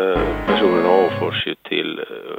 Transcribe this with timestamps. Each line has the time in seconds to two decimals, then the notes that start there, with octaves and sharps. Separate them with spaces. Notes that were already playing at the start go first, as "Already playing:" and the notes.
0.15 G#1 D3 D#3 G#3 E4
0.48 G#3 A3 B3 C4 D4 E4 C#5 G#5
1.08 G#2 C3